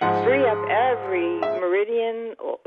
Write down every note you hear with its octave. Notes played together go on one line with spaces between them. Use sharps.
G#2 F3 G#3 F#5
E5